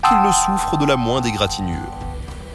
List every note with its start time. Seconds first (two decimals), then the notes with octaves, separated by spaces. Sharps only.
0.03 F#5 G5 A5 C6 D#6 E6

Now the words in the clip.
qu'il ne souffre de la moindre égratignure.